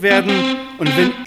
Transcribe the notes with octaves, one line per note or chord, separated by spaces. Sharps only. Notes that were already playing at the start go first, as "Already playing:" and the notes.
B3
C4
C4
B3